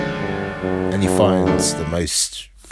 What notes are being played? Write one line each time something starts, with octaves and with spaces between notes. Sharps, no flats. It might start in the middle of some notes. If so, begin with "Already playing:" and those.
Already playing: D#2 D3 F3 G#3 C#4
G2
F#2
F#2
D3 F3 A3 D4